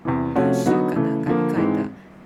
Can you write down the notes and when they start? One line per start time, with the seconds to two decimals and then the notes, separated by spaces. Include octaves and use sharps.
0.05 E2 C3 E3
0.35 C3 F3 A3 C#4 F#4
0.66 D3 F#3 B3 D#4 F#4
0.96 C#3 E3 A3
1.26 D3 F3 A#3
1.55 G#2 E3 G#3 C4